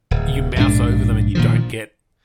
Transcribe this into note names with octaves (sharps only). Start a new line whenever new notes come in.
D1
A#1 G#2 F3 D4
A#2 D#3 F3